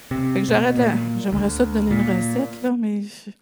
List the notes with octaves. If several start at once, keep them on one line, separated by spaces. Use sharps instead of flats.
C3
B2
A#2
D2
A#2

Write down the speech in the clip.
Fait que j'arrête là. J'aimerais ça te donner une recette, là, mais